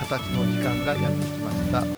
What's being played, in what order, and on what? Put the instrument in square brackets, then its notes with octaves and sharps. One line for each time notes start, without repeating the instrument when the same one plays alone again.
[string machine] A#2 F#3 D4 D5
G2 D3 F#3
E2 B2 F#3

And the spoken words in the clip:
形の時間がやってきました。